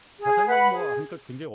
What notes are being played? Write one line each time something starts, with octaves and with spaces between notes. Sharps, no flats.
G#4
B4 F#5 B5
G#4